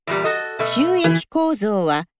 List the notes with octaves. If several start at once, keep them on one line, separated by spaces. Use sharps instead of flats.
E2 A#2 G3
F#4 A4 D#5
B2 A3
E3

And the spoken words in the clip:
収益構造は